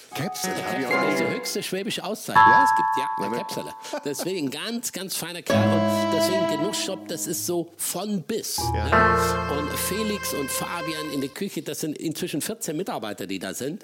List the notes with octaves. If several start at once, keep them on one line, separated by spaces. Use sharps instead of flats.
G#4 F#5
F#3
E3 G3 F4 B4 C#5 G#5 C7
A5 B5 C#6 E6 G#6 A6
E2 G#2 E4 C#5
E2 A#2 F4 G#5
F3 A3 A#4 C5 D5 E5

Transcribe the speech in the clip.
Käpsele, habe ich auch Das ist die höchste schwäbische Auszeichnung, ja? die es gibt. Ja, eine Käpsele. Deswegen ganz, ganz feiner Kerl und deswegen Genussshop, das ist so von bis. Ja. ja. Und Felix und Fabian in der Küche, das sind inzwischen 14 Mitarbeiter, die da sind.